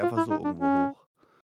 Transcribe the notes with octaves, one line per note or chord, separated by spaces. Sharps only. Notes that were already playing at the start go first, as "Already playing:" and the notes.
F4
E4
D#4
D4
C#4